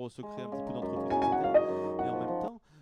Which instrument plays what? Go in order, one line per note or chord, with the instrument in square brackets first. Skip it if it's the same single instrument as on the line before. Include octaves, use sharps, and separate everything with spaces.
[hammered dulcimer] G#3
G#3
C#3
D#4
F#2
C#3
[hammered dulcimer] F#2 [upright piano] G#5
[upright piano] G#5
[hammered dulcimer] C#3
[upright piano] F#5
[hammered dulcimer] F#2 [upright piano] F5
[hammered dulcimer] D#4 [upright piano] D#5
[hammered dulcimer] F#2
D#4
[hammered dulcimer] F#4 [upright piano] F#5
[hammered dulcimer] F3
F3